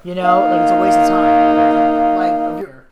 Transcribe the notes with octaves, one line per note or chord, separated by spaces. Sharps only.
A#3 D#4 F5